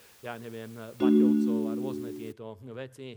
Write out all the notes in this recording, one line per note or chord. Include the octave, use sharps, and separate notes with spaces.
A3 D4 F#4